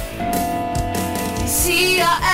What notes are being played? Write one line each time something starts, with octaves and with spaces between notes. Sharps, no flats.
F#1 B3 D4 F5